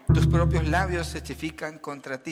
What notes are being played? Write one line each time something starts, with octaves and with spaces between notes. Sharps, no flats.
D2 B2 D#3 E3